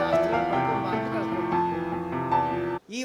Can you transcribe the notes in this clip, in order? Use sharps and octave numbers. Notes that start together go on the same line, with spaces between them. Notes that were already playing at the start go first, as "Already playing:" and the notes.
Already playing: E2 D5
F3 E5
E2 F5
C3 G5
A2
A3
A2
F3
F2 A5
E3
F2
C3
E2 A5
F3